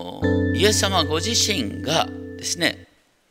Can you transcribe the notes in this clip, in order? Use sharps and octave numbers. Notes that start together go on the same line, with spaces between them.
F#2 C4 D4 A4 B4 A6